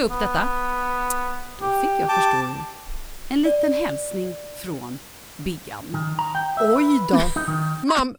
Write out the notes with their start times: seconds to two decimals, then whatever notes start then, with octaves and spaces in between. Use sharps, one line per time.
0.10 B3
1.61 G4
2.09 G4 A5 D6
3.45 D5
5.94 D#3
6.19 A#5
6.35 G5
6.57 E5
6.76 B4
7.36 D#4
7.48 D#3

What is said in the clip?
jag upp detta. Då fick jag, förstår du, en liten hälsning från Biggan. Oj då. Mam